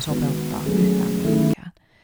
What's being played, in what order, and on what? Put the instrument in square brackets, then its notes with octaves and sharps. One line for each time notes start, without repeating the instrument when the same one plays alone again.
[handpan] D#3 G#3 B3 F#4
F#3 A3 C#4 G#4
D#3 A3 C#4 E4